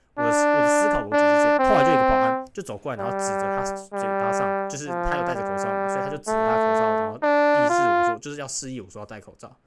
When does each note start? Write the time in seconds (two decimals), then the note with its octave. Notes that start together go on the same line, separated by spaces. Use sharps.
0.18 D4
1.12 D4
1.59 C4
2.99 G3
3.93 G3
4.88 F3
5.34 G3
6.28 A3
7.22 D4
7.69 F4